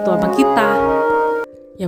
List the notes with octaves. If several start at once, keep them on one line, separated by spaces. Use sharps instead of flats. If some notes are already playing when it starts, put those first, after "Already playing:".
Already playing: G#3
C#3
F#4
C#3 G#4
C#4 A#4
D#4
D#4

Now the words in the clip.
itu sama kita. Ya